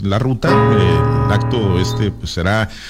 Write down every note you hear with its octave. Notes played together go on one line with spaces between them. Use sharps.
D#1 C#3 C#5 B5 D#6 A#6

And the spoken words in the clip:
la ruta, el acto este pues será